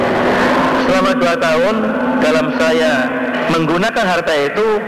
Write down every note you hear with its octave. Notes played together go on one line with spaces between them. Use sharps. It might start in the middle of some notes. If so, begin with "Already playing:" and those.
Already playing: G#2 B2
B2
G3
G#3
B3
C4
C4
B3
B3
B3
B3
B3
B3
C4
B3
C4
B3
C4
C4
B3